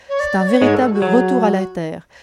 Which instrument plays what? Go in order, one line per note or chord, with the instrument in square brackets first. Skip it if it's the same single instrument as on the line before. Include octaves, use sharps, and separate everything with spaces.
[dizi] C#5
D5
D5
C#5
[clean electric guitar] G#2 G#3
[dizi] A4
F#4
[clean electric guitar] F#3 [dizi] G#4
[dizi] F#4
F#4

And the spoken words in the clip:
C'est un véritable retour à la terre.